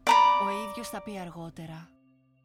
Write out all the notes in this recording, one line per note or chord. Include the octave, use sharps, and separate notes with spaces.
D5 A#5 B5